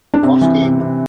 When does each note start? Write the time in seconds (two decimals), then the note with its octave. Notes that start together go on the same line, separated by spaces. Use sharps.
0.14 D4
0.23 C3 C4
0.41 E3
0.61 C3
0.80 C3